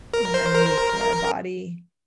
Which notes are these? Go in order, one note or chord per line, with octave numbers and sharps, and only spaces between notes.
A#4
C5
A#4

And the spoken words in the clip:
and then move to our body